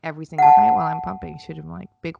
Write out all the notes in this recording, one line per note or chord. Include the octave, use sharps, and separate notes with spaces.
F#5 A5